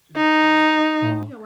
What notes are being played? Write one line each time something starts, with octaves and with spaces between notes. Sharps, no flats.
D#4